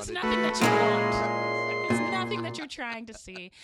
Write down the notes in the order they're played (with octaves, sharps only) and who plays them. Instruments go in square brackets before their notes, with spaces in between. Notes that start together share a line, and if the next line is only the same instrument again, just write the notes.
[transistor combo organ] A3 F#4 B4
[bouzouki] A#2 G#3 C#4 [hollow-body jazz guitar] A#3 E4 G#4 [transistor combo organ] C6
[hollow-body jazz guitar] A#2